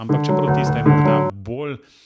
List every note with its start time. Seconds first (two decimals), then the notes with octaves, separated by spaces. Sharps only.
0.09 D3
0.29 F#3
0.47 D2
0.66 D2
0.86 D3
1.05 F#3